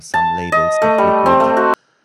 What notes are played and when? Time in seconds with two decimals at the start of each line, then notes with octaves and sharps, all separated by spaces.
0.14 A5
0.52 D#5
0.82 A3
0.98 G3
1.26 C4
1.40 A3
1.57 F#4